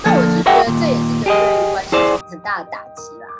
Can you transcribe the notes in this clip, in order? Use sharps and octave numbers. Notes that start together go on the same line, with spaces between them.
D3 F3 A#3 A4
F#4 G#4 A#4 E5 F#5 G5
D#2 A#2
G4 G#4 D#5
E4 G#4 C5 D5